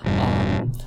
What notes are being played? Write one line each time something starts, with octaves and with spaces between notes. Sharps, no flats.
E1 G2